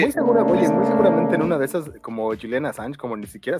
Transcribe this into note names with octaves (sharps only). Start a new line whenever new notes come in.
C#3 A3 A#3 D4